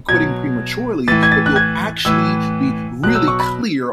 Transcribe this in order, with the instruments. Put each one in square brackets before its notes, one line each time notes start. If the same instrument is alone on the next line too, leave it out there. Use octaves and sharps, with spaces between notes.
[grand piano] B2 F#3 G#6
A2 E3 A6
G#6
A6
F#6
G#6
A2 E3 E6
B2 F#3 F#6
E6
C#6
B5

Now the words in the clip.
quitting prematurely, but you'll actually be really clear